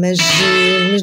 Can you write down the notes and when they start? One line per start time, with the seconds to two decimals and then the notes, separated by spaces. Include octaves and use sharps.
0.20 E4
0.30 D#3
0.41 A4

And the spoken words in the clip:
mas, mas